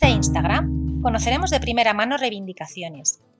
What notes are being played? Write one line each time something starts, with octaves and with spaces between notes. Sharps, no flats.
D2 C3 D#3